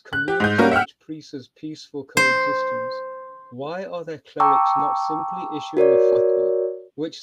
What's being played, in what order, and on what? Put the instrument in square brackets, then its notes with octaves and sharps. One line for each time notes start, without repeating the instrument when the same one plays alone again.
[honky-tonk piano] F#6
G4
G#2 G6
G3 A#3 C#4 F#4 A#4
E5 F#5 G5 F6
[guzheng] C5
[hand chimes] G5 A5 A#5 C#6 D6 E6
F#4 A#4 C#5 D5